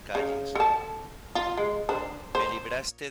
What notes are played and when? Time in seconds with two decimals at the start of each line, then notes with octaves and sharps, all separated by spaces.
0.15 C#3
0.55 A4 A5
1.35 F4
1.57 G#3
1.89 D4 C5
2.35 C5